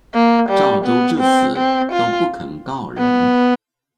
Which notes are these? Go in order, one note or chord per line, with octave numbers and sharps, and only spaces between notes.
A#3
G3
B3
C4
C4
F4
B3